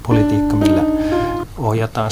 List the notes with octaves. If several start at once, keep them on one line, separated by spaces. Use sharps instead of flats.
D4
D#4
F4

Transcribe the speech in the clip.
politiikka, millä ohjataan